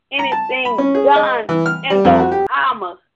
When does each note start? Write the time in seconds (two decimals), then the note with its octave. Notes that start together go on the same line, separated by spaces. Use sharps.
0.19 A#5
0.32 A5
0.65 B5
0.78 C#4
0.95 G#4
1.16 D#5
1.49 E3
1.66 F6
1.90 G3
2.05 F2
2.20 F#4
2.32 G4